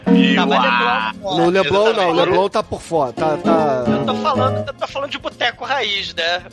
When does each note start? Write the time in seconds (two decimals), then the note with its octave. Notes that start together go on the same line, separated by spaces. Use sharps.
0.07 F#3 A3 C4 C#4 A#4
3.17 F3 D4 F4
3.44 G#3 C4 D4 E4 G#4 A4
3.57 A4 A5
3.85 D2 C#3
4.07 B3 G#4
4.34 D#2 G#2 G#3 D5